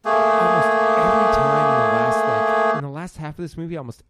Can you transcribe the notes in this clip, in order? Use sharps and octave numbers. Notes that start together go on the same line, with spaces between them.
A3 A#3 G#4